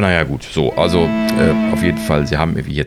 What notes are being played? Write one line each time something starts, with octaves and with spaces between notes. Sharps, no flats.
A3 E4